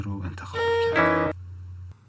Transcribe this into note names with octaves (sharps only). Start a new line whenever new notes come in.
A#4
E3 C#4 D#4 E4